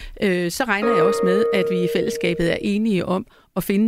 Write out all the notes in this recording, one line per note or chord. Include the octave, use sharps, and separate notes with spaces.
A#4 C#5 D#5 F5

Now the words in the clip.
Øh, så regner jeg også med, at vi i fællesskabet er enige om at finde